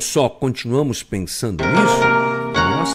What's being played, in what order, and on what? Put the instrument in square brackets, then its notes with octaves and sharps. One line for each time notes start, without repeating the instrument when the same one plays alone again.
[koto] C3 A#4
C3 A#3
A#4
C#4 F#5 A#5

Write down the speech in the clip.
só continuamos pensando nisso, como nós